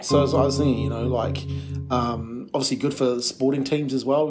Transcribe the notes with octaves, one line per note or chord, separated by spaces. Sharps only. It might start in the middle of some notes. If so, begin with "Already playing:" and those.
F2 C#3 C6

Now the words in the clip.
So as I was thinking, you know, like, um, obviously good for sporting teams as well.